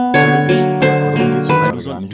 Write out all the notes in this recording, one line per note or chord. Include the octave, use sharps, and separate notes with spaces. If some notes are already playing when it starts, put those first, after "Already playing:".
Already playing: B3
D3 C#5
F#3 A#3
D3 C5
F#3 A#3
D#3 B4